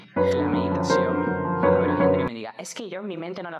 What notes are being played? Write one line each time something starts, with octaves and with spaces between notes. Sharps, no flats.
F#2 B4 C#5
D3
F#2
F3
F#2 A#4 C5
D3
F#2
F3
F#2 B4 C#5
D3
F#2 B4 C#5